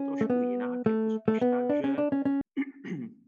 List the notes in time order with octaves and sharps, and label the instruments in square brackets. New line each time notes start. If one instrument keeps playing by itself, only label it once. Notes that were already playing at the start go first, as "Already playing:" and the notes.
Already playing: [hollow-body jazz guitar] C#4
A3
B3
A3
A3
B3
D4
C#4
D4
C#4
C#4